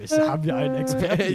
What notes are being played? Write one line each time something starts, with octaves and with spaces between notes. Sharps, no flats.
D#4
C4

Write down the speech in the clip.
Ah, haben wir einen Experten